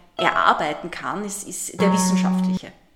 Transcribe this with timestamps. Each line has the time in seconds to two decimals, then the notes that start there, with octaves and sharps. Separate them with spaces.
0.19 E5
1.80 F#3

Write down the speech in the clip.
erarbeiten kann, ist, ist der wissenschaftliche.